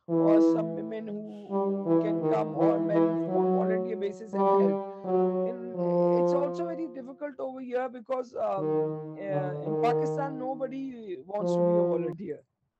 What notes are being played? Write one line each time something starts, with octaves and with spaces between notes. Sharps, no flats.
E3
G3
E3
D#3
E3
E3
F#3
G3
F#3
F3
D#3
D3
D#3
F3